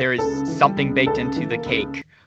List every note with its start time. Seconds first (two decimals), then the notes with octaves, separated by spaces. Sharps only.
0.18 C#2 A4
0.33 C#3
0.48 E3
0.62 G3
0.77 C#2
0.92 C#3
1.06 C#2 A4
1.22 C#3
1.36 E3
1.51 A#3
1.66 C#2
1.80 C#3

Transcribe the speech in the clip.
there is something baked into the cake